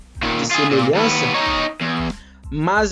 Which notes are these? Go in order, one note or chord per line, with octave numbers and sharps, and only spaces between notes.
A#2 D#3
F4 G#4
A#2
D#2 B3
D#4 C#5
E2